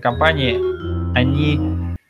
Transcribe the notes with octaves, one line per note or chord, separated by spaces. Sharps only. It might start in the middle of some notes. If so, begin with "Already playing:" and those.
E2 G#4
G4
F#4
F4
F2 E4
D#4
E4
D#4
D#4